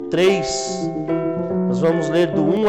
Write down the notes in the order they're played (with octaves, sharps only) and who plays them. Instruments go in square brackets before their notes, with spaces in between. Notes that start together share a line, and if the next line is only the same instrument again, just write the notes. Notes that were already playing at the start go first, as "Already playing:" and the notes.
Already playing: [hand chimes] C#4 F4 A4
G4 C5 E5 G5
[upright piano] F#3
E3
D#3
[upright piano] E3 [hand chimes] F#4 B4 E5
[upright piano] E3
F3
F#3
[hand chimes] E4 G4 C5 E5
[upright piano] G3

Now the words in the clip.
3, nós vamos ler do 1